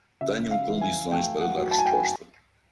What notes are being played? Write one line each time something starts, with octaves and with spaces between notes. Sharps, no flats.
C#3 E5
F5
E2
G#5
A3 G5
F#5
F#3
A5
G#5
G5
G#5